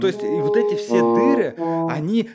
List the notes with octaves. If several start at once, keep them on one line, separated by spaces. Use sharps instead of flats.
G#3
A#2
E3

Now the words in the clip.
то есть, и вот эти все дыры, они